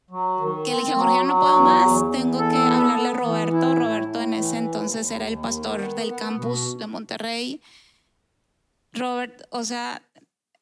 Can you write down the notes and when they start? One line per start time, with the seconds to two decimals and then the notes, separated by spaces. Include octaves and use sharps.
0.10 F#3
0.38 D#3
0.67 C4
0.94 F#3
1.24 F#3
1.52 E2
1.81 E2
2.09 E2
2.38 A4
2.65 B3
2.94 B3
3.22 E3
3.51 E4
3.80 A2
4.07 A2
4.36 E3
4.64 D#2
4.92 D#2
5.21 D#2
5.49 D#3
5.78 B3
6.06 B3
6.35 B2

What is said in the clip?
que le dije a Jorge, no puedo más, tengo que hablarle a Roberto. Roberto en ese entonces era el pastor del campus de Monterrey. Robert, o sea,